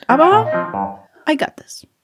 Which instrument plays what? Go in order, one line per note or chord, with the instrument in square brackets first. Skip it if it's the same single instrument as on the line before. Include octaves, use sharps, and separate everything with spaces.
[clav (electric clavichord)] F3 C4
[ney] G5
[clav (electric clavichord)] A#2 [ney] F5
[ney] D#5
[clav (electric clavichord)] F3 C4
G2